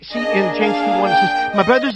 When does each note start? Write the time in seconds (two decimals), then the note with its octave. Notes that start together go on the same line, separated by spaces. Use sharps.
0.14 A#3 D4 G#4 D#5
0.60 F5
1.07 G5
1.53 D#5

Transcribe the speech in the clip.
see, in James 2 1, it says, My brothers